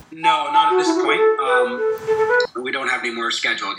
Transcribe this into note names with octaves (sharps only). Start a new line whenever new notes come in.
A5
A5
F#4
E4
F#4
A4
A4
B4
A4
A4
A4
B4